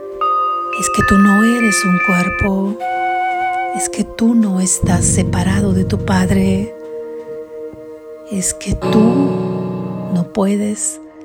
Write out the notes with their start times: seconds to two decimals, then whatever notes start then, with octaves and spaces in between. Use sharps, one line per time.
0.21 D#6
0.73 E7
1.01 A6
1.60 D7
2.00 D7
2.80 F#5
4.82 G1 F#2 A#2 E3
8.82 F#2 B2 D3 E3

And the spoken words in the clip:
es que tú no eres un cuerpo, es que tú no estás separado de tu Padre, es que tú no puedes